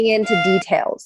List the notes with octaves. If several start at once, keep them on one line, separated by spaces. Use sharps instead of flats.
F5